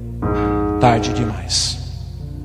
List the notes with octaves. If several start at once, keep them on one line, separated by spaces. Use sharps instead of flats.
G#2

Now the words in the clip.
Tarde demais.